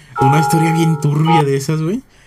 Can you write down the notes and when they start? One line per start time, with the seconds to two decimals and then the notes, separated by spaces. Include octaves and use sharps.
0.16 G4 A4 G#5 A#5 E6 F6
1.25 F4 A#4 G#5 A#5 D#6 F#7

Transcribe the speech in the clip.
Una historia bien turbia de esas, güey.